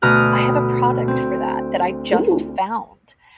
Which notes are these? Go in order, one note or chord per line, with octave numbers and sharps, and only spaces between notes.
D2 B2 A#5 D#6 F6 F#6
C4